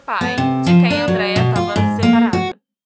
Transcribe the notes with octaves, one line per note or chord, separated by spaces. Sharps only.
B3
C3
F3
D4
F#3
B2
F4
G#2
A#3
F#4